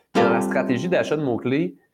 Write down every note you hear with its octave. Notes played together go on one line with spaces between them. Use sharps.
G3 C4 F4 G4 A4